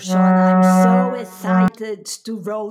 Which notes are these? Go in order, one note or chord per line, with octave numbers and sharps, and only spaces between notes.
F#3
F#3